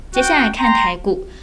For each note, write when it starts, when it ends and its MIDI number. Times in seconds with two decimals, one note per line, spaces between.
0.14 0.48 66
0.14 0.48 79
0.59 0.86 79
0.59 0.86 82
0.59 0.86 84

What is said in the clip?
接下来看台股。